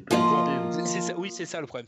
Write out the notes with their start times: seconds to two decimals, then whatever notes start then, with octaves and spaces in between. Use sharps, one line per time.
0.11 F3 A#3 F4 D#5